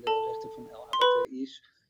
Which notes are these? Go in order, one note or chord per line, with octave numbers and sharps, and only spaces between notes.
A4 A5
C6
B4 B5